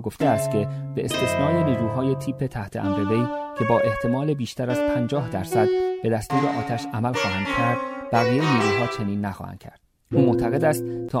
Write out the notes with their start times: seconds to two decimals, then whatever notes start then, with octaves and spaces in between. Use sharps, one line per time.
0.20 C#3 C4 E5 A5
1.11 F#2 D3 E4 C5 D#5
2.82 D4
3.56 C#5
4.69 D4
5.14 E3
5.51 F#4
6.30 C#3
7.14 D4 A#4 C#5
7.45 C4 C#4
8.14 F#4 B4
8.38 G#2 D#4 F#4
8.58 E4 G4
10.11 A#2 C4 F4 B4 C5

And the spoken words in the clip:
گفته است که به استثنای نیروهای تیپ تحت امر وی که با احتمال بیشتر از 50 درصد به دستور آتش عمل خواهند کرد بقیه نیروها چنین نخواهند کرد. او معتقد است تا